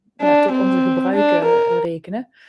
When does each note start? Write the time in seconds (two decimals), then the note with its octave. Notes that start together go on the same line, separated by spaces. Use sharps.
0.22 D4
0.52 C4
1.14 D4
1.45 A#4